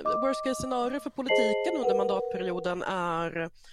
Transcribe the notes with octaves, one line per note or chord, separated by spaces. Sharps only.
D#5 D6
G#4 C5 D#5 A5 C7 F#7
A#4 B4 F#5